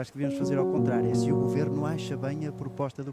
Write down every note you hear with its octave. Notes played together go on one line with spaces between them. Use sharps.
C#4
F#3
F#4
A#2
F#4
A#2
F#3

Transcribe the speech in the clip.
acho que devíamos fazer ao contrário, é se o Governo acha bem a proposta do